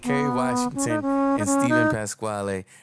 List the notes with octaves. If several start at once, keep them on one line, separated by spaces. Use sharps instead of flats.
B3
C#4
D#4
C#4
D#4
C#4
D#4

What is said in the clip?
Kerry Washington and Steven Pasquale,